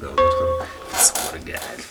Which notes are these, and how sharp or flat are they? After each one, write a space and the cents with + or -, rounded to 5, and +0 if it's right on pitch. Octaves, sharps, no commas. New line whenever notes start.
C5 +0 C#6 +0